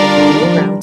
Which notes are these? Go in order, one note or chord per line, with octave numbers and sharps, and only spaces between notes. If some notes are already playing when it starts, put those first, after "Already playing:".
Already playing: G3 D4 F4 A#4 D5
D3
D#3
F3
G3